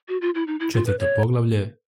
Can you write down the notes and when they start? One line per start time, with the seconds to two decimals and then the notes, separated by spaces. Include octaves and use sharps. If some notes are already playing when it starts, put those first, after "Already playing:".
0.08 F#4
0.21 F4
0.35 E4
0.47 D#4
0.60 E4
0.74 F4
0.86 B4
1.00 C#5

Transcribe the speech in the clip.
Četvrto poglavlje,